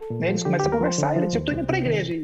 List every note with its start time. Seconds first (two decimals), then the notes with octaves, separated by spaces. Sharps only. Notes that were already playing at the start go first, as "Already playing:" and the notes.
Already playing: A4
0.10 A#2
0.29 F3
0.45 D3 G4
0.60 D#2 G4
0.72 A#4
0.81 F3 C5
0.98 D3
1.16 F3
1.33 D#2
1.51 C2
1.69 C3
1.86 D#3